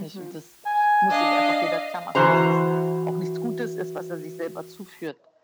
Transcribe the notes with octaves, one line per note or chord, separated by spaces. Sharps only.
G#5
D4 D#5 F5
E3 F#4 C5 A#5